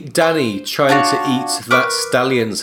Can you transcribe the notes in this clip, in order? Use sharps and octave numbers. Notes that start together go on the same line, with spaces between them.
C5
D4 F4 F#4 C#5
A#4 B4 C#6 D6